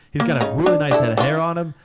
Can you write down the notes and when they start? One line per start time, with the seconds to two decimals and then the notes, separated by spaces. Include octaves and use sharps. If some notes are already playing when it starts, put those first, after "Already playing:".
0.20 A#3
0.41 C#3 D#4 A#5
0.66 D4
0.91 D4 E4 A4
1.17 E3 D4 F4